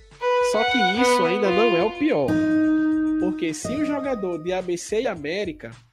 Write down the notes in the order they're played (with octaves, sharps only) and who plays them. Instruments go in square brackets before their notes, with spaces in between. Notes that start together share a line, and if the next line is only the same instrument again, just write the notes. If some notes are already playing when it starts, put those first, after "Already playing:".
[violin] B4
F#5
B3
F4
[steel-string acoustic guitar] D#4
D#5